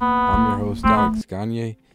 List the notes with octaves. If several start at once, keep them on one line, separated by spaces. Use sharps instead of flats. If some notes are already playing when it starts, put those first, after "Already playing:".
Already playing: A#3 B3
A#3
A3 C4
B3